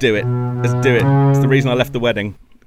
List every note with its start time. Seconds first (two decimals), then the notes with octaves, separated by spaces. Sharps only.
0.16 B2
0.56 B2
0.98 C#3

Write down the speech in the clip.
do it. Let's do it. It's the reason I left the wedding.